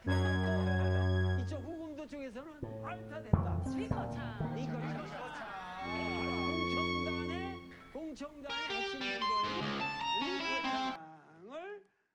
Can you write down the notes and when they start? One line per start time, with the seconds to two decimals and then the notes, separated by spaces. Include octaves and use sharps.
0.06 F#2 G#6
2.62 A2
3.33 F2 E3
3.66 C4
3.91 D2 A#2
4.40 D#3 A#3
5.81 F2 C#6
8.50 A#4
8.70 G4
9.01 G3
9.22 C6
9.44 G#2
9.62 C#2
9.81 A5
10.01 A#5
10.22 C#4
10.41 E4
10.65 C4